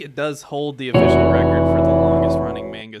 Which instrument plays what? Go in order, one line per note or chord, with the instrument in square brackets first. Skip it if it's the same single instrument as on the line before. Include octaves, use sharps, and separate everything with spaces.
[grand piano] F1 [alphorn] E3 [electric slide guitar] F#4 C#5